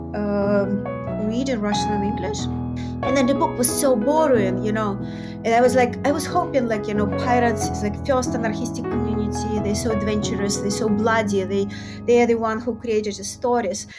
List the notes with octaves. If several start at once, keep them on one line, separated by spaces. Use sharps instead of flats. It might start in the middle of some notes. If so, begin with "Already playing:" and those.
Already playing: E2 C#3 E3 C#4
C#2 B2 F#3 B3 G#4
B4
C#5
B1 B2 F#3 E5
E1 E2 C#3 F#3 G#5
E1 E2 B2
B1 B2 B3 E4 C#5
G#4
B1 B2 B3 E4 G#4
G#4
B4
C#5
B1 B2 B3 E4 B4
G#2 E3 B3
G#1 F#2 F#3 G#4
F#4
C#2 C#3 G#3 E4 B4
G#4
F#1 F#2 C#3 F#3 B4
C#5
C#5
E5
G#4
E1 E2 E3 C#4 E4 F#5
G#2 E3 C#4 E4
F#4
E1 E2 B2 G#3 G#4
G#4
G#5
F#1 E2 B2 B3 E4 E5
C#5
E1 E2 C#3 F#3 F#4
G#4
B4
G#4
G#1 G#2 F#3 C#4 G#4